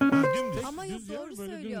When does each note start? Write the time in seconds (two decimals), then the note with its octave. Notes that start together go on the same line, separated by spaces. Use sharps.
0.01 C#4
0.12 C#4
0.24 C5